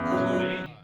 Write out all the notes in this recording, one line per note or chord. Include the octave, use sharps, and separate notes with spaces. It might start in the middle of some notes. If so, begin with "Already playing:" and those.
Already playing: E2 C#3
F#3
F#3